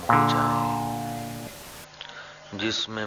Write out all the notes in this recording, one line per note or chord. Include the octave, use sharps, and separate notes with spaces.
A#2 D3